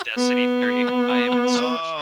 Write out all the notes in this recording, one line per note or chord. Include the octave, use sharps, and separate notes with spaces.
B3